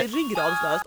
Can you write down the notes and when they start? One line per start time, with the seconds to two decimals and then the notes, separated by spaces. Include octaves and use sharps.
0.13 C#6 F7
0.35 G#5 D#6 F6 G#6
0.49 C#6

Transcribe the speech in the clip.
är ryggradslöst